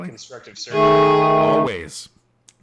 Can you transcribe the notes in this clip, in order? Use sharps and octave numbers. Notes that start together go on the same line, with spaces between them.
D#3 A3 G#4